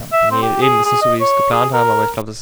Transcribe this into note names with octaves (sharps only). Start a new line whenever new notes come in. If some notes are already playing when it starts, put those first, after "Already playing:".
E5
C4
G4
G#4
G#4
D#5
C#5
G#4
A#4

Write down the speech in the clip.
haben. Nee, eben, das ist nicht so, wie wir es geplant haben, aber ich glaube, das